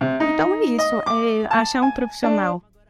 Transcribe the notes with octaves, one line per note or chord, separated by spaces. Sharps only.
C3
D#4
D#5
D6
A5
G#5
D4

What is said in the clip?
Então é isso, é achar um profissional